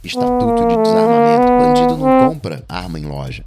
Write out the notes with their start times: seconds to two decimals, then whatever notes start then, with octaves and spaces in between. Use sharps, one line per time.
0.16 B3
0.45 A#3
0.76 A3
1.07 A#3
1.37 B3
1.98 C4